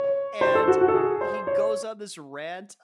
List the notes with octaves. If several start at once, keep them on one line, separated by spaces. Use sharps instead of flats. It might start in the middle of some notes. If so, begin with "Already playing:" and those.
Already playing: C#5
C5
A4
F#4
F#4
A4
G#4
C5
C#5